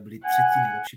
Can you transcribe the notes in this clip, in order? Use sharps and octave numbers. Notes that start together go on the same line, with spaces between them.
F#5 G#5